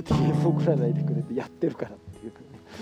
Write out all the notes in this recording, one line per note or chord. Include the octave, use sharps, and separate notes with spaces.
D3 F3 A3